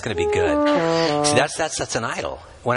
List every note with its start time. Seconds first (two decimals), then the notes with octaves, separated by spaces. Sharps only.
0.16 G#4
0.48 D4
0.78 E3
1.08 D3